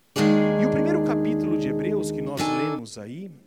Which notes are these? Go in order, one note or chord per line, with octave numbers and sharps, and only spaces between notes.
D#2 D#3 G#3 D4 G#4 D5
D#3 D4 A4 G#5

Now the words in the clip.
E o primeiro capítulo de Hebreus que nós lemos aí,